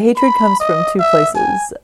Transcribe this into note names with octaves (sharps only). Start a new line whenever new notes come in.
B5
D#5
E5
G#5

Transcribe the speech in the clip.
hatred comes from two places.